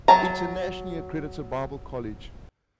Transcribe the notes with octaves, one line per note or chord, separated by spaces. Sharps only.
F#3 A5 A#5